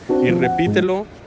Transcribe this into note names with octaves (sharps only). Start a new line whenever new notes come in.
C4 D4 F#4
F3
F#5
G#2